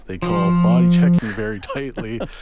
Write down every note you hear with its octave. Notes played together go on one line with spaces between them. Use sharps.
F3